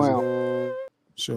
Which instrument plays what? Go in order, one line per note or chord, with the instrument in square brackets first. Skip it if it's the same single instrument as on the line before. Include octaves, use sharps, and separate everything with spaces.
[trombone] B2 [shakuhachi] C5